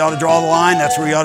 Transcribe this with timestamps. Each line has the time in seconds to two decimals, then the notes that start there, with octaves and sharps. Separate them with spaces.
0.08 A#3
0.29 F#4
0.53 A5
0.68 F#5
0.84 B3
1.01 F#3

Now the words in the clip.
ought to draw the line. That's where you ought